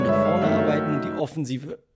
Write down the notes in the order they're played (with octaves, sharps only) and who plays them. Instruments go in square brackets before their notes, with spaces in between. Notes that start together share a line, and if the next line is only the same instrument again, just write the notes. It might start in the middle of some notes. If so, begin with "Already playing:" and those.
Already playing: [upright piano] G2 D3 F3 G#3 C4 [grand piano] B4 C#5
[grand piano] E5
F5
[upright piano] D#3 F#3 A3 [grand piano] E5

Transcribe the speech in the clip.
nach vorne arbeiten und die Offensive